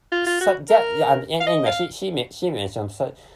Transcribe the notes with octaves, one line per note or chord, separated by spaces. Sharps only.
F4
F4
F#4
A#4
F5
D#5
F5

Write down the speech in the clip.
such that and, and anyway she she she mentioned so